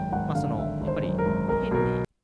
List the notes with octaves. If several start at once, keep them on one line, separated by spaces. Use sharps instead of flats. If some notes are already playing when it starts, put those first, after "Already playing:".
Already playing: G#1 F#2 G5
G#1 F#5
D3 F5
G#1 E5
G#1
C5
F#2
A#4
G#1
B1 A#4
B2 A#4